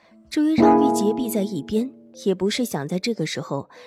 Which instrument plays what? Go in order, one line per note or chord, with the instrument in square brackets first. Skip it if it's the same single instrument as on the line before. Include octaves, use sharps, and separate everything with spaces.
[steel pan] A#3 E4 G#4